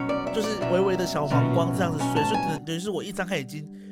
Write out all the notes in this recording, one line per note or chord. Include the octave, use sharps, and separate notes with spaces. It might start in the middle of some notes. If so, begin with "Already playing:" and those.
Already playing: B2 F#3 C#4
D5
E5
D5
B2 F#3 C#4 E5
B2 F#3 C#4
B2 F#3 C#4 G#5
A5
G#5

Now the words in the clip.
就是微微的小黄光这样子睡，所以等等于是我一张开眼睛。